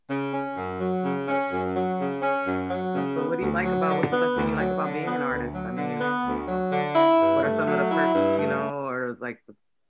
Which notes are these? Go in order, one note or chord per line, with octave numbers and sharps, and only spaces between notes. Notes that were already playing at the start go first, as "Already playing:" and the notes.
C#3
C#4
F#2
F#3
C#3
C#4
F#2
F#3
C#3
C#4
F#2
F#3
C#3
B3
D2
F#3
D3
B3
D2
F#3
D3
B3
D2
F#3
D3
B3
D2
F#3
D3
E4
G2
A3
F#3
E4
G2
A3